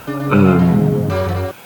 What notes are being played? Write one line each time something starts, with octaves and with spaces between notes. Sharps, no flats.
C#3 D4
D4
C#4
F4
B2 G#3
G#2
G#2
F#2 F#3
F#2 F3
F#3